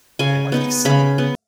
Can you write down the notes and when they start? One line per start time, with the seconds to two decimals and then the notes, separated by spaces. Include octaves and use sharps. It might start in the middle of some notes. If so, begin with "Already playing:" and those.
0.19 C#3 G#5
0.52 B3 D#4
0.85 C#3 B5
1.18 B3